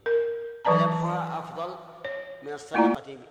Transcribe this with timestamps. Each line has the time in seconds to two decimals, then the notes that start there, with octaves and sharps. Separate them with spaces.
0.06 A#4
0.65 E3 F#3 B4 D5 A5 A#5
2.05 C#5
2.74 A3 A#3 E4 F4 D5 A#5